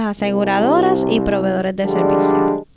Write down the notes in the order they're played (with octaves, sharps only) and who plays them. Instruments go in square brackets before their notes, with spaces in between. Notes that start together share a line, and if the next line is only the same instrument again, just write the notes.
[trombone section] C2
D3 F3 G3 G#3 D4